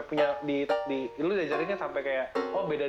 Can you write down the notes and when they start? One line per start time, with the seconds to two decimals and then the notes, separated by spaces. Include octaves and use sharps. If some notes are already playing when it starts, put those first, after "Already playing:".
0.17 A4 D5 G#5 A#5
0.69 A#4 D5 G5 A#5
1.52 F4 F#4 F5
2.35 C4 C#4 F#4 A4 A#4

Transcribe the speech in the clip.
punya di di lu diajarinnya sampai kayak oh beda